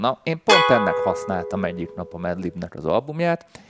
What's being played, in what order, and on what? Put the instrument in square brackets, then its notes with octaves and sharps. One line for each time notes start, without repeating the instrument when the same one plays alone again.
[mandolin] G#4 B4 C#6 F#6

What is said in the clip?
Na, én pont ennek használtam egyik nap a Madlibnek az albumját,